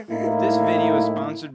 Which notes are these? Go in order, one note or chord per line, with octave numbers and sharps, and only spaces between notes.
A2 A#3 D#4 E4